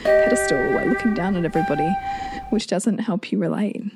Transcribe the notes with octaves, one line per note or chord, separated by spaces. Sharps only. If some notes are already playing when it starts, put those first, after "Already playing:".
G4 D#5
G5